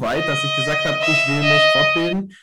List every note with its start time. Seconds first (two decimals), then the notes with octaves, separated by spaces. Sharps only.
0.15 D#5
1.01 E5
1.44 D#5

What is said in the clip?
weit, dass ich gesagt habe, ich will mich fortbilden.